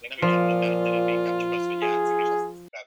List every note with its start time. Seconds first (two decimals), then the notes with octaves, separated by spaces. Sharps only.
0.22 A#2 F3 F4
1.82 G#4